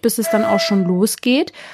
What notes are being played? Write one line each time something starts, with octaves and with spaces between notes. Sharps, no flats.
E5